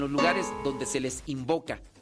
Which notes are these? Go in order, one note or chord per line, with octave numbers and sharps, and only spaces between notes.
G#3 B3 A4 C#5